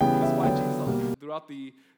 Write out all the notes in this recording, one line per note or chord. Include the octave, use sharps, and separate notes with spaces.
C#3 E3 G3 B3 G5
E5
D3 F#3 B3 G5
B2 G3 A#3